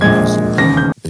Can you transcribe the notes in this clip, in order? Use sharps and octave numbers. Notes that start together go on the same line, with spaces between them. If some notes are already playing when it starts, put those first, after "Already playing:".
A#1 A#2 G#3 G#6
E1 D#2 C#3 A#6
G6